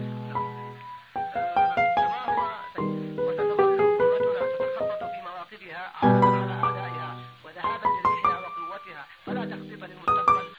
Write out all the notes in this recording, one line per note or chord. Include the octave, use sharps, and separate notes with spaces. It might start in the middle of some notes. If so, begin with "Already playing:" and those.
Already playing: B2 G#3
B5
G5
F5
G5
F5
G#5
G#5
B5
D#3 G3 B3 C6
B4
G#4
G4
G#4
B4
B4
C5
C5
D#5
F5
B2 G3 B3 G#5
B5
D6
C6
B5
C6
D6
D#3 G3 B3
D#6
D6